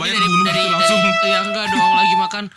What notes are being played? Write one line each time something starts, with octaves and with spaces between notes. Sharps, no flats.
D#6
E5
A5